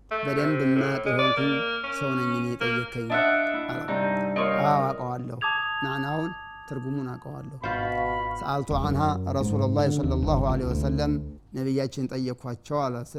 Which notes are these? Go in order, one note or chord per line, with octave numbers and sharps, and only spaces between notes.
A3
C3
A2
G#3
D5
A#3
C#4
A#3
D4 F4 D#5 E5 F#5
E4
G2 C3 D#4
C4 F4 A#4 C#5 D#5
A5 D6 D#6 G#6 F7
G#1 B2 F4 C5 F5 B5 C#6
E1
F#2
G#2
D3
D#2
G1
C#2
D2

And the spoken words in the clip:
በደንብ ማቅ የሆንኩኝ ሰው ነኝ እኔ የጠየከኝ አለው አዎ አውቀዋለሁ ማዕናውን ትርጉሙን አውቀዋለሁ ሰአልቱ አንሃ ረሱላ ላህ ለ ላሁ ለ ወሰለም ነቢያችን ጠየኳቸው አለ